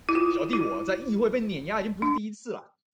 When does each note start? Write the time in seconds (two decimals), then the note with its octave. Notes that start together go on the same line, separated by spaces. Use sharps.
0.09 E4
0.15 F4
0.53 E4
2.02 D4